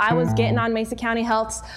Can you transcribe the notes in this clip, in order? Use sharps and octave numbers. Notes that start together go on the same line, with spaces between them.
E3
A2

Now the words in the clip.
I was getting on Mesa County Health's